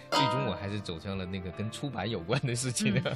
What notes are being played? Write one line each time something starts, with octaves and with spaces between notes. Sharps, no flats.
D#4 B4 D#5 F5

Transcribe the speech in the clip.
最终我还是走向了那个跟出版有关的事情。